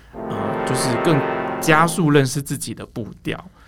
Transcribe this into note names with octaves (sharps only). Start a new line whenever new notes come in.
A2 C3 D#3 F3 F#3 A3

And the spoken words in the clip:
呃，就是更加速认识自己的步调。